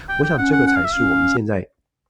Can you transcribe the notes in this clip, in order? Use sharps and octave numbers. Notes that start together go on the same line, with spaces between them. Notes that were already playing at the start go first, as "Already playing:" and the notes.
G5
G5
C#4 F#5
F#5
F#5
F5
E5
C#4 F5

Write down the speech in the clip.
我想这个才是我们现在